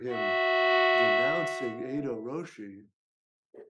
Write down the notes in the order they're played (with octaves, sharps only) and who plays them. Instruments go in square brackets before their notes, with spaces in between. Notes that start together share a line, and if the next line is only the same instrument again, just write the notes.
[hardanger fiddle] F#4 E5